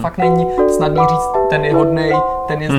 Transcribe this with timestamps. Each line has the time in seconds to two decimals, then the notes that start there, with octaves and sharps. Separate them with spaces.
0.20 F#4 B4 F#5
0.58 D4 F#4 A4 D5
0.96 B4 F#5 B5 D6
1.34 G4 B4 E5 A5
1.72 E4 B4 E5
2.10 C5 F#5 C6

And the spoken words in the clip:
fakt není snadný říct, ten je hodnej, ten je hmm.